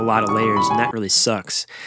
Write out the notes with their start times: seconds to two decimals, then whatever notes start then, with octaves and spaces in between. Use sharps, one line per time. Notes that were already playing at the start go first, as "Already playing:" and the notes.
Already playing: D#6
0.15 D#6
0.29 C#6
0.43 C#6
0.56 B5
0.70 G#5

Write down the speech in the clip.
a lot of layers, and that really sucks.